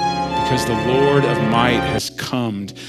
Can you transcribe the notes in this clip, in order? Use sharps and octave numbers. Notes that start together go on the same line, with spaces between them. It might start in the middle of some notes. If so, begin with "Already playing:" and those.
Already playing: D2 C#3 F3 G#5
A5
A5
G5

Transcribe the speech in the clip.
because the Lord of might has come